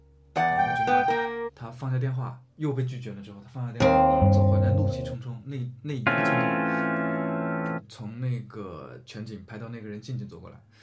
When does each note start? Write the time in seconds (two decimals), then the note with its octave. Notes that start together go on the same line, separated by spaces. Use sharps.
0.36 E2 D5 F#5
0.58 G5
0.87 B3
1.08 A#3 A#4
3.80 D#2 C4
4.22 G2
6.07 E3 A3 C4 C#4 F4